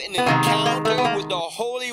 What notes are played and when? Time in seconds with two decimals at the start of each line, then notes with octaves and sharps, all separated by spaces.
0.18 B3
0.26 C3 D#3 G#3 A#3
0.46 A#3
0.66 A#3
0.85 A3
0.98 B3
1.05 A#3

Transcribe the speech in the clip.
an encounter with the Holy